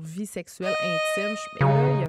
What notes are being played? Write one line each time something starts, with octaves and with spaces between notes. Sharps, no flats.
D#5
C#3 D#4